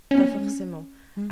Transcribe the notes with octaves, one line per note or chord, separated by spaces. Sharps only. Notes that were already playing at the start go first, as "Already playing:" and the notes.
C#4